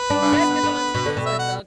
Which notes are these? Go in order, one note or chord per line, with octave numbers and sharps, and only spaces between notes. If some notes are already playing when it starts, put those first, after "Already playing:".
Already playing: B4
D4
B3
B3
B2
D3
B2
E5
F#5